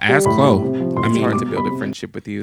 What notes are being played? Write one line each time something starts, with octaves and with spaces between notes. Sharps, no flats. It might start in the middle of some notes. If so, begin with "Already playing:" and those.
G3
A2 B5
G3
C3
F3
A2 C6
G3
B2 D6
G3
B5
C3